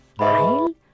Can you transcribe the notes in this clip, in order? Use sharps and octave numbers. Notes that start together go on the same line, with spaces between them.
G#2 G#4 B4 E5 B5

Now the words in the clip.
a Él